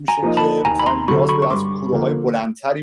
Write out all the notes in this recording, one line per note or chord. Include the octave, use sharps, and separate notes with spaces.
G#5 A#5
F3 A#3 D#4
A5 B5
D#2 G#5 A#5
B5
A#5 C6
D3 F#3 B5 C#6
B5 C#6
C#6
G2 C6 D6
D3 F3 A#3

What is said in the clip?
میشه که مثلا نیاز به از کوره های بلندتری